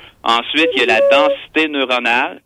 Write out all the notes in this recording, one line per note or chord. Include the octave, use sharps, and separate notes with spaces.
B4
G4
F#4
C#5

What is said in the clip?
Ensuite, il y a la densité neuronale.